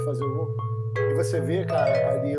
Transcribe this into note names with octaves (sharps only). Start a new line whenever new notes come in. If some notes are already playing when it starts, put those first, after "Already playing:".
Already playing: B2 A4
A2
A2
A2 G#4 B4
E3
B2 E5
D#5
C#5
B4 D#5
B2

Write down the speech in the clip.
fazer o gol. E você vê, cara, ali